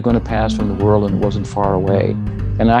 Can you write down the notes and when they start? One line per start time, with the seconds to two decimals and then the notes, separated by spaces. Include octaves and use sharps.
0.10 B1
0.29 A3
0.59 B3
0.80 G#2
1.08 F#3
1.22 C3
1.63 D#3
1.87 G#2
2.26 G3
2.39 G1